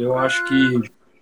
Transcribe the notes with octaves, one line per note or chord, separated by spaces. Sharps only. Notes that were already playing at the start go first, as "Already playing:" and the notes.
F4 F#6